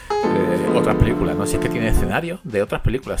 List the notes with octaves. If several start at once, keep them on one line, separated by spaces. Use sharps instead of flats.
G#4
D3 F3 G#3 B3 A4
D3 F3 G#3 B3
D3 F3 A3
D3 F3 A3
B2 G#3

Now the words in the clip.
eh, otras películas, ¿no? Si es que tiene escenario de otras películas.